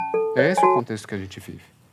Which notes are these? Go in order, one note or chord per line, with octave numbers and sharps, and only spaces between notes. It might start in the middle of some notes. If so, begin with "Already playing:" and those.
Already playing: C#4 A5
A4
C#5
G#5
F#4 A5